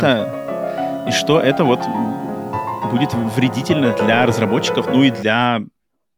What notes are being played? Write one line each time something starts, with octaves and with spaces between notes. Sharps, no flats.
C#3 C#5 D#5
C#5 D#5
F3 G#3 D5 E5
D#5 F5
C#3 E5 F#5
F3 G#3 E5 F#5
C#3 D#5 F5
F5 G5
F3 G#3 F#5 G#5
G5 A5
C#3 G#5 A#5
F3 G#3
A2 A5 B5
A#5 C6
F3 G#3 G#5 A#5
F#5 G#5
A2
F3 G#3
A2 C#5 D#5
B4 C#5
F3 G#3 A4 B4
A#4
A2 A#4
A#4
F3 G#3
A4 B4
A#2 B4 C#5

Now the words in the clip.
это и что это вот будет вредительно для разработчиков, ну и для а,